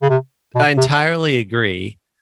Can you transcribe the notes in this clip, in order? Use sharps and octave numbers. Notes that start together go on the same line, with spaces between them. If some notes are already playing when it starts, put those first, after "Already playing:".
C#3
C3
B2
C3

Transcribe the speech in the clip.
I entirely agree,